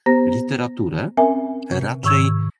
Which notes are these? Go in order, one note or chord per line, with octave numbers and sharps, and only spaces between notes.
B3 G4 C5 A#5 A#6
C4 C#4 A#4 E5 G#5
C3
G#2 D#3 C#6 E6 G#6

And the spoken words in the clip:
literaturę, raczej